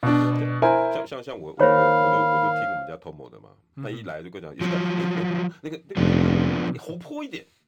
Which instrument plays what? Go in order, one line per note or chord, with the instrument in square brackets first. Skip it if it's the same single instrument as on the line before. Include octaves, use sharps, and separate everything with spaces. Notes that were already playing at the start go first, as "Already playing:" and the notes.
[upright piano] B2 D4
E4 A#4 C5 G#5
[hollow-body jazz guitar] D#3 A#3 [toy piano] C5 C#5 A#5 [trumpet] F5 [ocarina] B5
[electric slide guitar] F3 F#3
[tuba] F1 [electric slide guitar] F3 B3 D4